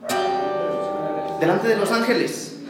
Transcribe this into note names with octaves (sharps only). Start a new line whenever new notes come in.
E2 F#3 G3 D4 G4 G5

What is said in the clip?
Delante de los ángeles.